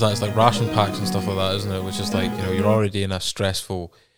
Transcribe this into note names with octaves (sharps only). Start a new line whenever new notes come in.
A#2
A#2 D#5
G#3 D5
D3 A#4
D#4
F#3 F4
D3 D#4
D4
F#3 B3
D4
F3 A#3
D3
F3
D3
G#3 B3
G#3
G#3 A#3
B3
A#2
G#4
G#3 A#4
G#3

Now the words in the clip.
That it's like ration packs and stuff like that, isn't it? Which is Yeah. like you know you're already in a stressful